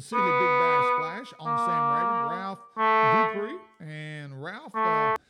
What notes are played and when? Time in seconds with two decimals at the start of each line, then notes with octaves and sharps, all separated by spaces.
0.14 B3
1.46 A#3
2.78 A3
4.75 A3